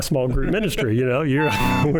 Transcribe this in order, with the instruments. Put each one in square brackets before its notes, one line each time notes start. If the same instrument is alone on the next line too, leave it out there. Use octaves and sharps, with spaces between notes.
[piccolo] A5
[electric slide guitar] F#2 B2